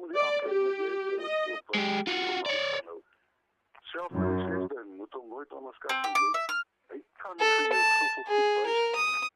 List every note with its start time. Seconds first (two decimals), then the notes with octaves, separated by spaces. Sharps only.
0.16 D5
0.48 G4
1.22 D#5
1.74 G#3 G4
2.07 F4 F#4
2.46 C#5 D5
4.13 F#2
5.89 C4
6.04 G4
6.15 D6
6.34 E5
6.49 F6
7.40 A4
7.73 A5
8.28 G#4
8.66 A#4
8.96 D#6